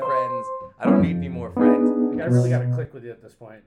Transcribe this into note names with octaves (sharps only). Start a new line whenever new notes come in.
C5 C6
G3 B3 C#4 E4
F2
B3 D4 D#4 G#4
B2